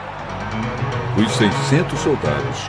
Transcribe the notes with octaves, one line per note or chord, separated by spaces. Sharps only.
E2
F#2
G#2
A2
B2
C#3
B2 D#3
B2 D#3
C#3 E3
D#3 F#3
C#3 E3
D#3 F#3
B2 D#3
C#3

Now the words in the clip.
Os 600 soldados